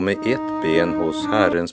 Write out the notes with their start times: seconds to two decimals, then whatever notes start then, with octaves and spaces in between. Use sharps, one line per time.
0.15 D#4
1.22 D4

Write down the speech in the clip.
med ett ben hos Herrens